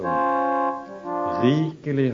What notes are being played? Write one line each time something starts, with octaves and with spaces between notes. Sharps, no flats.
C#4 F4 C5 C#5
G3
F3 D4 F4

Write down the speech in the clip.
om. Rikelig